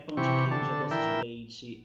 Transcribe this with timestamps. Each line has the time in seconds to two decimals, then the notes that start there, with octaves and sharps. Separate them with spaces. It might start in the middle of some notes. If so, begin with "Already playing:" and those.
0.17 C3 E3 G4 C#6
0.51 D3 A4
0.91 E3 A#4 E5 G5